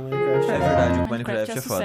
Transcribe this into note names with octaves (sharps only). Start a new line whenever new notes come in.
F3 G#4
C#3 A#4
F2
F5
D#5
F2